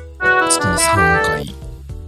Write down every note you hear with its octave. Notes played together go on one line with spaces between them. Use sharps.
E2 B2 F#4
E4
D4
E4
G2 D3 G4
A4